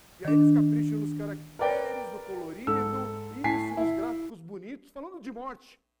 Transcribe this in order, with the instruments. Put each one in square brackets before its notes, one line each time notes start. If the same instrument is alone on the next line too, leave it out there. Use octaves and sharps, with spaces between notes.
[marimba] D#3 D4
[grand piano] A#4 B4 D5 G5
G#2 A4 E6
A2 G#5 A5 B6 C7
E4